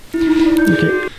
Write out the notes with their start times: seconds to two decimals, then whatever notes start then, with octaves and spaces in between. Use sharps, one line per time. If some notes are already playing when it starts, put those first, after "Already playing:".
0.14 E4
0.27 D#4
0.46 D5
0.58 G6
0.72 G#4
0.88 F#4